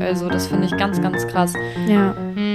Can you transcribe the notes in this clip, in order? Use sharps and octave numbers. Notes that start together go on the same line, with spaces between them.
F3
F#2 G6
D3 F3
F#2 G#6
D3 F3
A#2 A6
F3
A#2 A#6
F3
A#2 E6
F#3